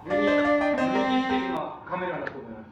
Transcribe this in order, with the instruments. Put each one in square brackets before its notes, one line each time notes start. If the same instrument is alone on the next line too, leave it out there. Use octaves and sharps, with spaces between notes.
[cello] D4 [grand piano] D5 F5
[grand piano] C5 D#5
D5 F5
D#5 G5
[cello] C4 [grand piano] C5 D#5
[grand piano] A#4 D5
G4 A#4